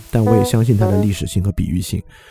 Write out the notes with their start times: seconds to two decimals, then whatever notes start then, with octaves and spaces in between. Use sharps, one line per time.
0.27 B3
0.81 F#3
0.92 G#3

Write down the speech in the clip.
但我也相信它的历史性和比喻性。